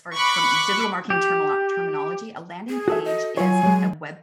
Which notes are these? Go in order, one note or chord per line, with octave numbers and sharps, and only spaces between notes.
B5 C#6 D6 F#6 C#7
G4
G#4
F#4 A4 E5
D#5
F#3 F4 C#5 G#5
F#3 G#3